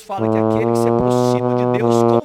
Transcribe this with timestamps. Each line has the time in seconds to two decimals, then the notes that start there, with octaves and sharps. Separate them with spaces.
0.19 A2
0.60 A#2
1.00 B2
1.40 B2
1.80 A#2